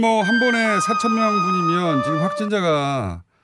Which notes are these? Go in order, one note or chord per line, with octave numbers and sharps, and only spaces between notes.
G6
D#6
D5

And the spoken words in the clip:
뭐한 번에 4천 명 분이면 지금 확진자가